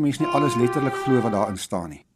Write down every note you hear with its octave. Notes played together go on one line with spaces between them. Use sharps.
F4
G4